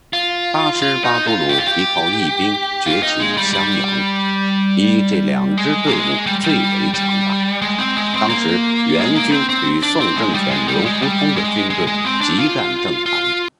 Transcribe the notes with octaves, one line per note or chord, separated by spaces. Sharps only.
F4
F4
D#4
F4
G4
F4
G4
F4
D#4
G#3
G3
G3
G#3
A#3
G#3
G3
G3
G3
G#3
C4
G#3
C4
A#3
G#3
A#3
C4
C4
D4
C4
G#3
G3
G#3
G3
G#3
G3
G#3
G#3
G#3
C4
D4
F4
F4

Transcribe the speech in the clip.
大师巴都鲁依靠义兵崛起于襄阳，以这两支队伍最为强大。当时元军与宋政权刘福通的军队激战正酣，